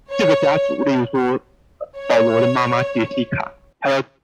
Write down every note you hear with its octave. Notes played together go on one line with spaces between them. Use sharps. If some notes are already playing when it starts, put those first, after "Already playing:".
C#5
C#5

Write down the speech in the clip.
这个家族，例如说保罗的妈妈杰西卡，她要。